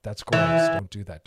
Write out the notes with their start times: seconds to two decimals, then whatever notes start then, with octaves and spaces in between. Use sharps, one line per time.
0.33 E3